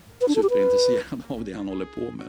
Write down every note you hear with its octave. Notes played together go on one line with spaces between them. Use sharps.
B4
D4
A4
G4
B4